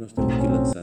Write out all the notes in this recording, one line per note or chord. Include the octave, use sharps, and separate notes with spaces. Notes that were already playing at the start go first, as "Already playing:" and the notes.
B1 A2 F#3 C4
C#4
C4